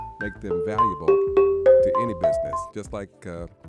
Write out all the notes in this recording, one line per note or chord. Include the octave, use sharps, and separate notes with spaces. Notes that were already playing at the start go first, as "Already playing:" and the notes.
Already playing: A5
G6
A4
C6
G4
G4
C5
C6
E5
C6